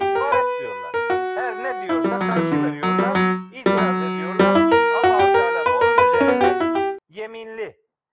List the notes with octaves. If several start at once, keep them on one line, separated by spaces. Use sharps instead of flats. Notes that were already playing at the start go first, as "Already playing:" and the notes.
G4
A#4
B4
A#4
F#4
E4
G3
F#3
F#3
E3
D3
F#3
G3
F#3
G3
F#3
G3
E4
A#4
F#4
G4
A#4
B4
A#4
B4
A#4
C#4
B3
G4
F#4
E4
G4